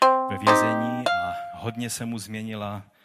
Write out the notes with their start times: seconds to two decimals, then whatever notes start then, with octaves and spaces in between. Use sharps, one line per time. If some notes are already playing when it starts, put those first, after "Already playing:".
0.02 C4
0.47 C4 D#4 G4
1.06 F5